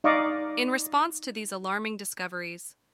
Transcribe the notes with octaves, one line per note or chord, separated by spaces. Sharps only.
D#4 D5 D#5 F5 C#6 D6